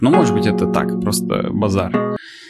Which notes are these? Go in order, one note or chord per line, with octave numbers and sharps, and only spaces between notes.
A#2 F#3 G#4
B2 G#3